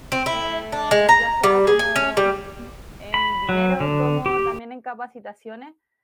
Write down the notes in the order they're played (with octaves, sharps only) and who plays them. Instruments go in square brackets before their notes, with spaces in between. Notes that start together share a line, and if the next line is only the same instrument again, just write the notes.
[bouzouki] C4
E4
D4
G#3
A#5
G3
G#4
G#5
C#4
G3
[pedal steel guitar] B5
F#3
D3
G4